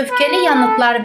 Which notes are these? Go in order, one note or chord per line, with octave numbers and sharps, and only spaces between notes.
B4
A4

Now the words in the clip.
öfkeli yanıtlar